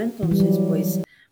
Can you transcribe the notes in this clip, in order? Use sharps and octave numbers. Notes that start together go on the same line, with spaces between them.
E3
G3
F#3